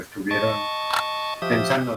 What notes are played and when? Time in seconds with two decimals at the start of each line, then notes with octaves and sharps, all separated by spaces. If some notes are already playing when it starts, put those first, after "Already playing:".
0.31 D#5 A5 C#6
1.42 F3 G4 E5 D#6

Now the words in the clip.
estuvieron pensando